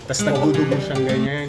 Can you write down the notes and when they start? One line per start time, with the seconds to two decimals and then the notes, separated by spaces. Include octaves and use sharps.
0.19 G#3
0.35 G4
0.54 E3
0.72 G3
0.95 G4
1.09 A3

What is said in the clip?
Tapos nagdudugo siyang ganyan.